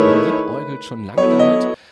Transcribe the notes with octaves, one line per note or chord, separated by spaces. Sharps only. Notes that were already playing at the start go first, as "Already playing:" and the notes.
Already playing: D#3 A3 E4 G#4 B4 C#5
F#3 B3 E4 A4 C#5
D#5